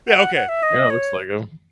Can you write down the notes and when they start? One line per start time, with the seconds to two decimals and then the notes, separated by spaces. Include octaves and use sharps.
0.08 F#5
0.36 F#5
0.49 E5
0.63 D#5
0.90 C#5